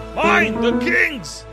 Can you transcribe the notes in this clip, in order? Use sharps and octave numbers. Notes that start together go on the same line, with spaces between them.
G#3
A3
A#3
B3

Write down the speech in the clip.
Mine, the king's!